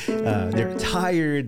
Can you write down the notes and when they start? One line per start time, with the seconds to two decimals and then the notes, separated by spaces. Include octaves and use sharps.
0.08 A3
0.31 A3
0.53 F#3
0.75 A3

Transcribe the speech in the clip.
uh, they were tired.